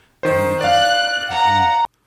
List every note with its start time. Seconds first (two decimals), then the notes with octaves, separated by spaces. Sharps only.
0.23 D#3 C5
0.61 D5 F5 F#6
1.30 F#5 A#5